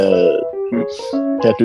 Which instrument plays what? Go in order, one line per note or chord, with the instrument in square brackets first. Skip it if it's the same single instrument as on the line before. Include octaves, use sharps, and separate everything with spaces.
[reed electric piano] B4 E5
G4
G#4 C#5
A#4 C5
C#4 C#5 E5
B4 G#5 C6